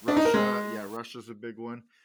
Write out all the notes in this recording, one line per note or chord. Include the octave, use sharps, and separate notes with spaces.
D4
D#4
A#4
G#3